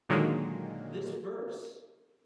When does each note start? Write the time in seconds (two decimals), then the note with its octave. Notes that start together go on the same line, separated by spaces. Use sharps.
0.09 A#2 D3 D#3 F#3 G#3 A#3